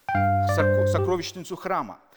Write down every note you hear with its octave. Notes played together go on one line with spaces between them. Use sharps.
G5
G2 F5
D5
G2 C5
G4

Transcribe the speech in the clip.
сокровищницу храма.